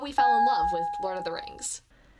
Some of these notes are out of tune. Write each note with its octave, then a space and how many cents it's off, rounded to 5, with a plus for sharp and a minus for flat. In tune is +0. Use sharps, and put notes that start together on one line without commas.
G#5 -15